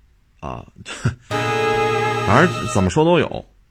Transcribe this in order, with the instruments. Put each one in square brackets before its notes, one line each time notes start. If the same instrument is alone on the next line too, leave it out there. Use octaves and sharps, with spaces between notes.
[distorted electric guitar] A#2 B3 [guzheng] D3 [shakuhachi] G#4 [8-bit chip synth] D#5 E6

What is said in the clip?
啊，反正怎么说都有，